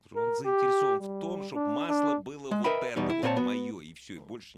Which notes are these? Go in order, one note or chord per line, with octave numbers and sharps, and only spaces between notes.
A#4
G4
G3
D4
D4
G#3
A#4 B4 D#5 E5 G5 B5
E2 B2 G3 D#4
E4
A#2 C4 F4 A#4 C#5 A5
B3 F#4